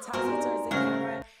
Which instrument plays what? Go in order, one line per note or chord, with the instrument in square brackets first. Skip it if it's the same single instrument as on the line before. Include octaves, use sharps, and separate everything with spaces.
[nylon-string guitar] B3 F#4 [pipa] C4 A#4 [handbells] G#5 A#5 C6
[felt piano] D#4 G4 D5
[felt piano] C#3 F6 [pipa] F#3 F#4 A#4 [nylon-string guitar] A3 [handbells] C#4 C5
[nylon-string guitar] F5